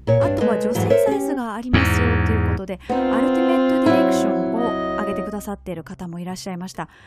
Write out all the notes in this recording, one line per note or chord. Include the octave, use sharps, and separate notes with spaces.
A#2 C#5
G2 D4
G#3 A3 B4 D#5
F2 G#2 E3 F#3
A#4 C5 C#5 E5
C#4 G4
E2 G#2
B3 C4 D#4 F4
F#3 E4
D#5